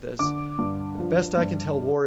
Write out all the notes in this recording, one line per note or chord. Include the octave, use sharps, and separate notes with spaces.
D3 D6
G2
F3
G2